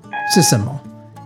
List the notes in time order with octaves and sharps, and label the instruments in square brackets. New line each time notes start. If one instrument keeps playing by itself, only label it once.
[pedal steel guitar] G#5